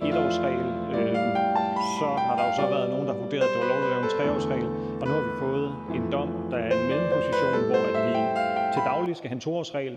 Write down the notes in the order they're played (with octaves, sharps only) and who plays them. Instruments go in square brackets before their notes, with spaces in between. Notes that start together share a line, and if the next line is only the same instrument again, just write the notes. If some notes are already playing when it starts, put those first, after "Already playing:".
Already playing: [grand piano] F2 E3 A3 E4 D5
F4
A2 G3 D5
F5
G5
A5
B5
B5
G5
F5
B2 G3 D5
C5
B4
B4
A4
E2 D3 A3
B4
F2 E3 A3
C5
D5
C5
B4
A2 G3 A4
C5
E5
G5
F5
G5
B5